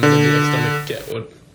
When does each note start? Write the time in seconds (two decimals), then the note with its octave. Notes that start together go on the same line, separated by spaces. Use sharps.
0.03 D3